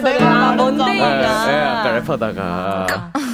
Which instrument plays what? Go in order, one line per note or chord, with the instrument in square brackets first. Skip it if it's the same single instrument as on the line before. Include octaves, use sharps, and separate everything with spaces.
[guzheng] E3 [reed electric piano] A3 D4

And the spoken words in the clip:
내가 아, 말했잖아. 예, 먼데이가. 예, 아까 랩하다가.